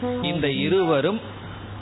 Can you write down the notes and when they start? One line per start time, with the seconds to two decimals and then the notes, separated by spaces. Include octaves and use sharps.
0.02 B3
0.22 F3
0.42 C#3
0.54 G2
0.77 F#5